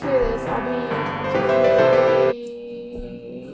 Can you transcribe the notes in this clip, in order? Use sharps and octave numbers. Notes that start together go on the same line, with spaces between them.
E2 C3 E3
E2 C3 E3
G1 G2 D3
C5
B1 A2 E3 G4 B4
C5 E5
B4 D5
C2 C3 E3 A4 C5
G4 B4
E4 G4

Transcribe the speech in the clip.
hear this, I'll be 22, 23,